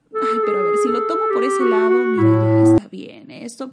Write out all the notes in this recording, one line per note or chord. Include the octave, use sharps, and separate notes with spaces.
A4
A4
G#4
A4
G4
F#4
F#4
A2 E4
B3